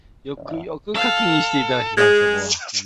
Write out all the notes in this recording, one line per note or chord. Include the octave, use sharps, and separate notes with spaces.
A4 F5
G#3 G#4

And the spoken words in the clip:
よくよく確認していただきたい、そこは。